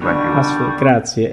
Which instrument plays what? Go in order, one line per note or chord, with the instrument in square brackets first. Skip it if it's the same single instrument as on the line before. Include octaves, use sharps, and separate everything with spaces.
[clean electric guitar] B2 D#3 [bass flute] D3 [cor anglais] G3 [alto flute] C#6